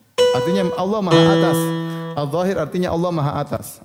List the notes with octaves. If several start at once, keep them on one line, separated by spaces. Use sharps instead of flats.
B4
E3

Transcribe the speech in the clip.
Artinya Allah Maha atas. Al-Zahir artinya Allah Maha atas.